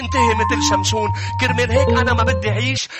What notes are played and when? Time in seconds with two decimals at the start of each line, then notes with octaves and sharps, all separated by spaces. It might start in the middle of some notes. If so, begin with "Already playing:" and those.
Already playing: F2 C6
0.11 F2
0.17 A#5
0.27 A5
0.31 G3
0.37 A#5
0.44 C6
0.50 D4
0.70 G2 A#5
0.90 G2
1.09 G2
1.29 G2
1.48 E3 A5
1.68 F2
1.76 C5
1.87 A#3 A#4
2.08 F2
2.27 G3 C5
2.46 A2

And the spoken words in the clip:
انتهي مثل شمشون. كرمال هيك أنا ما بدي أعيش